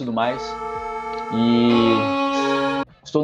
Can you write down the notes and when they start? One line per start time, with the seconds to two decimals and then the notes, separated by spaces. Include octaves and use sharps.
0.20 A#3 A4
1.70 C#4
2.35 C#3 A#4 G#5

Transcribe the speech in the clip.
e tudo mais. E estou